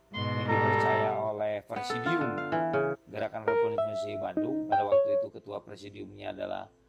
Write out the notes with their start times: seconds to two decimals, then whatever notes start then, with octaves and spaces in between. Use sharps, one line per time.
0.14 G#2 B2 C6
0.49 G3 A4 A#5
1.76 B3
1.90 A4
2.06 F4
2.21 D3
2.38 F5
2.52 E3
2.73 C#3
3.48 A#4
3.78 E5
4.37 D#4
4.72 G5
4.92 C#5